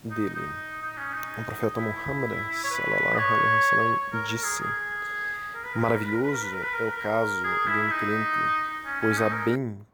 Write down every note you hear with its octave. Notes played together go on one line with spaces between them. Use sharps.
D#4
D#4
D#4
C#4
D#4
E4
C#5
B4
D#5
C#5
A#4
A#4
G#4
G#4
A#4
B4
A#4
B4
A#4
B4
A#4
B4
A#4
B4
A#4
B4
A#4
A#4
G#4
E4
D#4
C#4
C#4
D#4
A#4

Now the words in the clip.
dele. O profeta Muhammad sallallahu alaihi wasallam disse: Maravilhoso é o caso de um crente, pois há bem